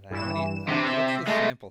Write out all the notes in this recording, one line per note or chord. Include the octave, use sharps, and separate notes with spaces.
G2 E3 E7
C3 E3 D4
E5
G#3 A3